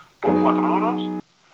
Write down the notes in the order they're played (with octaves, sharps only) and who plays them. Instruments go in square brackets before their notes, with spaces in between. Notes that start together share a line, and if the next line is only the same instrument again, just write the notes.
[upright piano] F#3 B3 D#4 G#4